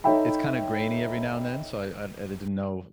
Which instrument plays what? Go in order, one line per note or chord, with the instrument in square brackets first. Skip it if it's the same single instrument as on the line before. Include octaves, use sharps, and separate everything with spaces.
[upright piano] D#4 A4 C#5 E5 G5 B5